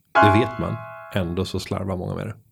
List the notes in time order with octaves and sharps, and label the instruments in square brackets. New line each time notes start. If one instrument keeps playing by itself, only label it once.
[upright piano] E5 G#5 C6 C#6 F6 F#6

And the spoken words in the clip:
Det vet man. Ändå så slarvar många med det.